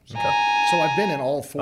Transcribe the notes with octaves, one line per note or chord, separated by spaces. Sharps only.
G#5 A#5